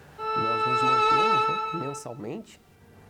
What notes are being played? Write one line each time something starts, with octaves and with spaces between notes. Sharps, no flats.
A4 E6